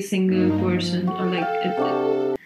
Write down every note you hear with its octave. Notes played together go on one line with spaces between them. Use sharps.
G2 A#3 D#4
F3
F#4 A4
F5 G5
C3 D4 F#4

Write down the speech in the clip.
single person, or like it, it,